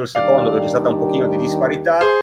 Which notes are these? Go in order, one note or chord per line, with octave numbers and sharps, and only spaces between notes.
D#2 D#3 G3 D4 G4 D5 F5
G#4 C5